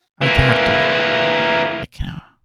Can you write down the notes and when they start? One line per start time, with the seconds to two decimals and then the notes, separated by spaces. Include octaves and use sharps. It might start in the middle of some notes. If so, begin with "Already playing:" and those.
0.22 E3 A#3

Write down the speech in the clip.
A estas alturas. Es que no,